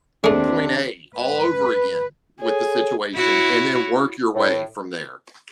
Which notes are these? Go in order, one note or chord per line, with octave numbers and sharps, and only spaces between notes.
D#2 C3 G#3 A3 C4 D4
B4
G#4 A4 C#5
E4 F#4 C#5
A2